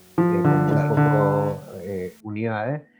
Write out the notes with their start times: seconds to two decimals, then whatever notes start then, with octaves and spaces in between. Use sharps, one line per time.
0.18 F3
0.44 D3
0.71 D3
0.97 D3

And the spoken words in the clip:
eh, con muy pocas eh, unidades,